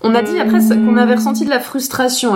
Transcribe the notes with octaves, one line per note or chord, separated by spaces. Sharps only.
G#3
A3
G#3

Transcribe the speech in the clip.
On a dit après qu'on avait ressenti de la frustration.